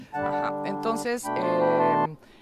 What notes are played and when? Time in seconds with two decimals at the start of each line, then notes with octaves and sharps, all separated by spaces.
0.13 D3 G3 D4 F#5 A5
0.23 B5
0.32 F#5 A5
1.24 B2 A3 D4 G5 B5
1.43 A5 C6
1.61 G5 B5
1.79 A5 C6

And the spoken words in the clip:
Ajá. Entonces, eh,